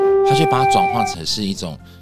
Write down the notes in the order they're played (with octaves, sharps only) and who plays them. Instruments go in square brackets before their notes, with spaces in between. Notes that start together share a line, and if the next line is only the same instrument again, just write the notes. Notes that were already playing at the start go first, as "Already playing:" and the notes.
Already playing: [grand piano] G4
[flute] G5
G5
F#5
G5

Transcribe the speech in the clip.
他就把它转化成是一种